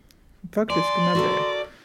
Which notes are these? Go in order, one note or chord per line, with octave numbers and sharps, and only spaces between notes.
D5 G#5 C6
F#4 A4 A#4